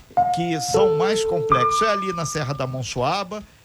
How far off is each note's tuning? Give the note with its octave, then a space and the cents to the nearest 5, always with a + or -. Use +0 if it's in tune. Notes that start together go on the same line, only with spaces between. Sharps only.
F5 +40
A4 +10
D6 +35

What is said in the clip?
que são mais complexos. É ali na Serra da Monsuaba,